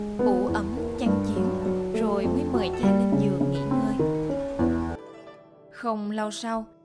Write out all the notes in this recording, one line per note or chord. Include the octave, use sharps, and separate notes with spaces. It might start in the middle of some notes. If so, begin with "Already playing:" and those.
Already playing: G#3
B3
E2
A#3
G2
F#3
F#3
A3
F2
F#4
G3
C#3
C#3
C4
D#3
C#4
E2